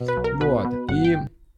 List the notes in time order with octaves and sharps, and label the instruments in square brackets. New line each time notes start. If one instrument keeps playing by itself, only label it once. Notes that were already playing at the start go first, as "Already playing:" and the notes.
Already playing: [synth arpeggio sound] B2
B4
B1
A#4
B2 B4
B2
G1 F#5
G5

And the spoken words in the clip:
Вот. И